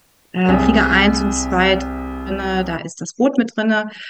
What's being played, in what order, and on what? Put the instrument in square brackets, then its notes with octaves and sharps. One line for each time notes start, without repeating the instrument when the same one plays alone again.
[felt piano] C2 C3 G#4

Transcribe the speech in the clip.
äh, Krieger 1 und 2 drin, da ist das Boot mit drin.